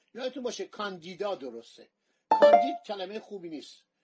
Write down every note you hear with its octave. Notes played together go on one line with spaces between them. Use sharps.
A5
D5
F5